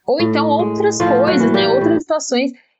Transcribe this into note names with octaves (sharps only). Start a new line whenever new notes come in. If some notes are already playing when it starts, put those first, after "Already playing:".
A2
G#3
A2 F3 F4
F#3 F#4
E3
G3 G4
A2